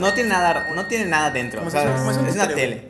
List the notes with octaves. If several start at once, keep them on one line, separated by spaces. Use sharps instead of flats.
A#6
C3